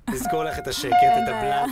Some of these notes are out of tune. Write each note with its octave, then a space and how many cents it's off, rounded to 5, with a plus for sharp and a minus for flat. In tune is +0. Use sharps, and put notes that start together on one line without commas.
F5 +25
F5 +40